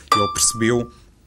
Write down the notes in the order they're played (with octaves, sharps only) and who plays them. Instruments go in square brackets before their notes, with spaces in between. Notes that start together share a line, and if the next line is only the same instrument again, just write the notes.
[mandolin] D6